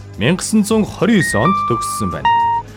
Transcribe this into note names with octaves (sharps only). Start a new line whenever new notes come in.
A#6
D6
A#5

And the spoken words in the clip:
1929 онд төгссөн байна.